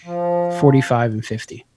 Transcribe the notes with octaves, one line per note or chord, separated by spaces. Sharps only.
F3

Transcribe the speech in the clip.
45 and 50.